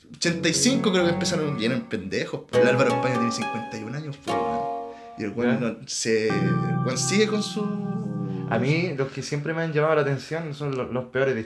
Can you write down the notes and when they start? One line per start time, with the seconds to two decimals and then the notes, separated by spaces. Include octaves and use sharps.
0.23 F#2 E4 B4
0.69 F#3 A3 B3 C4
0.99 G1 G5
1.45 D6
2.53 B2 G#3 B3
2.90 C#4 A5
3.15 G4
3.41 G#5
4.27 A#3 C#4 F4
6.30 C3 E3 F#3 G5 D6 G6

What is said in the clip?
85 creo que empezaron, y eran pendejos, po. el Álvaro España tiene 51 años, pues, weón. Y el weón no- se, weón sigue con su... A mí, los que siempre me han llamado la atención son los, los peores de